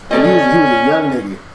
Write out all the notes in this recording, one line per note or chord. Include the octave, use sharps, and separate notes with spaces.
C#4 A4 D5 D#5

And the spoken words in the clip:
and he was he was a young nigga. You